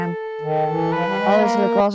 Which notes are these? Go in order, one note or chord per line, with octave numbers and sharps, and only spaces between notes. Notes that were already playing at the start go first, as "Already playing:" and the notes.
Already playing: A4
D#3
E3
F3 B4
G3
G#3
A#3
A#4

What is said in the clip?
En eigenlijk was